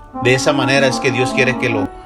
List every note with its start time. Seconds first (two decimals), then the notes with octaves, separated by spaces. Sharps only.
0.14 C4
0.23 C#4
0.36 C#4
0.49 D#4
0.63 C#4
0.75 A#3
0.89 C4
1.02 C#4
1.15 C4
1.28 A3
1.42 A#3
1.55 C#4
1.68 C#4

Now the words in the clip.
De esa manera es que Dios quiere que lo,